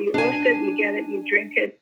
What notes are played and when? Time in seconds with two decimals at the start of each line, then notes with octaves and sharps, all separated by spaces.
0.14 D4 G#5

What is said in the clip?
You roast it, you get it, you drink it.